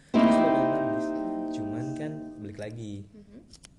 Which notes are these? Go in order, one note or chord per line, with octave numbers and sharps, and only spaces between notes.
A#3 C4 D#4 E4 G4 C5